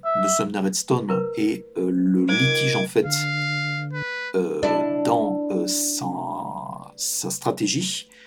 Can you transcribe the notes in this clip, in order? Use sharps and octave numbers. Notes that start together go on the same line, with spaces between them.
E5
E4 A#4 B4
D#3 F4 F#4 C5 D6 G#6
D3 F5
B4
D4 E4